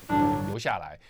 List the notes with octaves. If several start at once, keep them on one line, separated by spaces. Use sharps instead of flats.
A1 G2 D3 F#3 D4